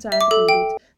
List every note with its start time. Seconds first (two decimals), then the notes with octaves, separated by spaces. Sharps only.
0.12 E5
0.21 D6
0.31 A4
0.49 G5